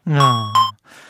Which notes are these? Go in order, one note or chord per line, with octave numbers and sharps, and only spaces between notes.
C#6
C6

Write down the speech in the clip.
아.